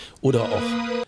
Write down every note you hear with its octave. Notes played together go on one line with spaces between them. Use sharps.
A#3 B4 D#6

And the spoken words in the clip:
oder auch